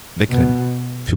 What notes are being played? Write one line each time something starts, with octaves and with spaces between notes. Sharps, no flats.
B2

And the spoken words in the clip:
wegrennen. Für